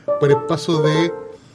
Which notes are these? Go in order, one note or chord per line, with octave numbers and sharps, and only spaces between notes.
D5
A4
A#4
C5
A4